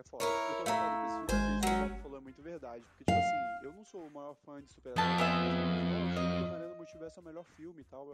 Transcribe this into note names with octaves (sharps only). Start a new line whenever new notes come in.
E4 A#4 C#5
A3 E4 F5 A#5
G#1 G#3 C5 G#5
F#3 C#4
F5
F2 B3 A5
B3 G#4 E5
D#5